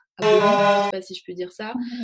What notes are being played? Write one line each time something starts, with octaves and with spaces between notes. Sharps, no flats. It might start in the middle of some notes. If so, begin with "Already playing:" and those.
G#3
G3
G3